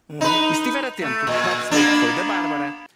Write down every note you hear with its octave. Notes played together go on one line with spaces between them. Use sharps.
D#4 B4
A3
A#2
A#3 B3 D4